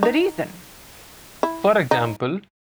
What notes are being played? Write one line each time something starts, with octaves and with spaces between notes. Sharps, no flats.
D#4
E4
D#4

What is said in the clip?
the reason. For example,